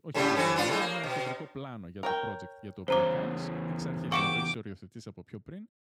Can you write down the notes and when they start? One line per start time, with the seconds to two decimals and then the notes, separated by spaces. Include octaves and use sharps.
0.14 A2 C#3 G3
0.35 D3 E3 C4
0.56 B3 D4 F4
0.68 A2 G#3
0.79 A#3
1.03 B2
2.03 A#4 C#5 G5
2.88 E2 C#3 C#4 C5 A#5 D6
4.12 F#4 G4 C#6 D6 C#7 E7